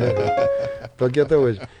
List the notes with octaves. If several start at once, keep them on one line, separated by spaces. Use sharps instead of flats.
C5
G#4
F5
C#5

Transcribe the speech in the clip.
é. Tô aqui até hoje.